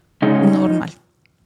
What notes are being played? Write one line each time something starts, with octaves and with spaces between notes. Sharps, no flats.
C#3 G#3 C#4 D#4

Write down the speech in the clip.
normal.